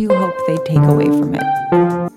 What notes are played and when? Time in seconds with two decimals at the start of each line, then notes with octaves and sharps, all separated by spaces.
0.10 C5
0.76 D3
1.39 G5
1.72 F3